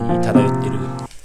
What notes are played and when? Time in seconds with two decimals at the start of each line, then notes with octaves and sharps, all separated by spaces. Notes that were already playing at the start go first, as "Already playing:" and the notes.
Already playing: A#2
0.09 F3
0.35 C3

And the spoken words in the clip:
に漂ってる、